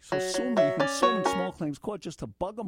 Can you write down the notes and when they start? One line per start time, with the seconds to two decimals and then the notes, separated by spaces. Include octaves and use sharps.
0.12 F#3
0.34 F#3
0.57 F#3 E5
0.80 C#4 D5
1.02 F#3 C#5
1.25 C#4 A#4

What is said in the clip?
So sue 'em- You can sue them in small claims court just to bug them